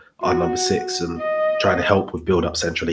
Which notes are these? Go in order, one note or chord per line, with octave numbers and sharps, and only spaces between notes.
F#4
D#5